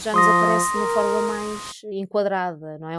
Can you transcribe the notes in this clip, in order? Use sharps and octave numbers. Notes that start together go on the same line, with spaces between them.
F3 C6 D#6 A#6
A#4